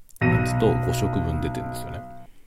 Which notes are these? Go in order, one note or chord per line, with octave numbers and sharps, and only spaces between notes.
B1 A#6 D#7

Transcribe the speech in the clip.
やつと5色分出てんですよね。